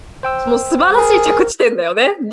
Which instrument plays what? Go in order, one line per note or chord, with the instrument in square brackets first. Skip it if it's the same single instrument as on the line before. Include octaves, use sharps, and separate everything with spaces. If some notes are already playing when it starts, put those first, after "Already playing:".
[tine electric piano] C5 G5 E6
[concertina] G#4 [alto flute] A#4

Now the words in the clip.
もう素晴らしい着地点だよね。